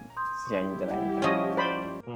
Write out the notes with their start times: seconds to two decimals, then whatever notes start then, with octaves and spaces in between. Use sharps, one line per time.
0.17 C6 D#6 G6
0.56 G3 E4 G4
0.91 F#5
1.22 F3 C#4 C#5 D#5 D#6
1.57 C5 D5 B5